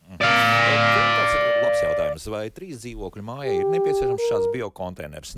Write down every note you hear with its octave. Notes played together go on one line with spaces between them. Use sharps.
D5 F5
G4
A#4